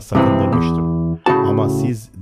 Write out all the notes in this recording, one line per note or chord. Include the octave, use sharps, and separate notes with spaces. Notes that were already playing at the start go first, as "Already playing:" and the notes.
G2 C3 E3 G#3 C4
E2
A2 C#3 G#3 F#4 A5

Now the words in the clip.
sakındırmıştım. Ama siz